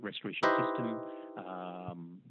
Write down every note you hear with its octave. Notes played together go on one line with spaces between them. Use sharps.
D#4 E4 G4 B4 C5 D#5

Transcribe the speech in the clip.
restoration system, um,